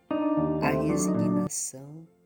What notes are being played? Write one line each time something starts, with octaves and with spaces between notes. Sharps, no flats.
D4 D#4
D#2
A3 C4
F#3 D4
D#4
A#2 D4